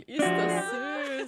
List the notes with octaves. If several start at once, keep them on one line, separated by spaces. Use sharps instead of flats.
F3 D4 F#4